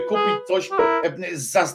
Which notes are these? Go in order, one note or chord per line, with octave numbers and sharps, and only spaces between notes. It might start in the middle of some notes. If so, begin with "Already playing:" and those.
Already playing: B4
G#4
G4
E4 A#4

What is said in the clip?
kupić coś z,